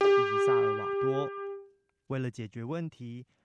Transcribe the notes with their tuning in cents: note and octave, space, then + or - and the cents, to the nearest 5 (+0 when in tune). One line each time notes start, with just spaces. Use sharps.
G4 +20